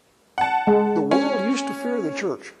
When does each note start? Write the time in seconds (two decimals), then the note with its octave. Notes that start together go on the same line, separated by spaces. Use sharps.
0.38 F#5 A5
0.67 G#3
1.11 C#4